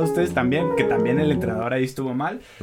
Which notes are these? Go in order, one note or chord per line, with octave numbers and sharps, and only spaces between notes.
C#3 G#4
F2
F#3
C#3 B4
A#4
G#3 G#4
F3 A#4
F2
F#3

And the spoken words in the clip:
a ustedes también, que también el entrenador ahí estuvo mal.